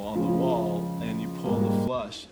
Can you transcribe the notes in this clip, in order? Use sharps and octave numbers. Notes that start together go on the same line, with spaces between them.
C#2 C#3 F3
G#2 G3 A#3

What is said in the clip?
on the wall, and you pull the flush,